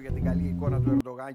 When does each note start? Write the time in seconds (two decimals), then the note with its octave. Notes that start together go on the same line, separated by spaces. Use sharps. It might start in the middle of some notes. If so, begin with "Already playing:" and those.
0.09 E1
0.22 F2
0.67 B2
0.87 C#4